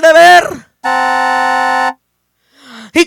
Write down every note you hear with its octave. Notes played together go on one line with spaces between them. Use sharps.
C4 F#5 A5 A#5